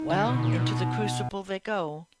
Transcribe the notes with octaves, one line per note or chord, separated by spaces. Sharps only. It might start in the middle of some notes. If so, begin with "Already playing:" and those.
Already playing: D#4
D3
B2
A#2
B2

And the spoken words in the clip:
Well, into the crucible they go.